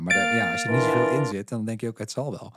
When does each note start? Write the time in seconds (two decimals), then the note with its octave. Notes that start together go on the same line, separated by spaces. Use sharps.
0.10 A#3 F5 A6 D7
0.68 E3 D4 F4 A#4